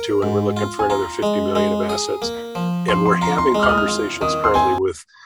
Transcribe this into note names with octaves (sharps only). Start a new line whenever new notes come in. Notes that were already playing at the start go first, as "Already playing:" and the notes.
Already playing: A#4
G#2
F4
G#5
F4 A#5
G#3
G#3
G#4
A#3
F3
F3 C6
C6
F4 A#5
C6
G#3
F6
D#6
F6
F4
D#3 D#6
C6
C4 G#5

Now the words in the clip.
to, and we're looking for another 50 million of assets. And we're having conversations currently with,